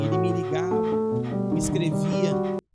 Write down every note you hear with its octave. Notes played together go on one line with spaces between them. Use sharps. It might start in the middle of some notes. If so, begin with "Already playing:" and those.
Already playing: A2
F#4
F#4
F#4
A3
A3
B2
G3
D#3
D#3
G3
G3
F#4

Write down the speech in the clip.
Ele me ligava, me escrevia